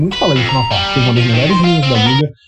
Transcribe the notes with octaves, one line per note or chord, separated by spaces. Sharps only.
B4
F2
A#5
G3
F3
D#3
C5
F4
C4
B3
A#4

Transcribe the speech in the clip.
muito talento no ataque. Teve uma das melhores linhas da liga,